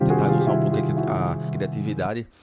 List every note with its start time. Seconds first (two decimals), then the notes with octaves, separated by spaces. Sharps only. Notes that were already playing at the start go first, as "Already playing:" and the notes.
Already playing: C3 D#3 G3 C4 D4 F4 G4
0.10 F#4 G#4
0.28 F4 G4
0.40 G4
0.47 E4 F#4
0.72 F4 G4
0.97 E4 F#4